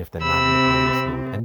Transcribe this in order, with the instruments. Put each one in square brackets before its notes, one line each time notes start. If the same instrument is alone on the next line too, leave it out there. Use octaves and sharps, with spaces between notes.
[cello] C3 C4 [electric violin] B5 E6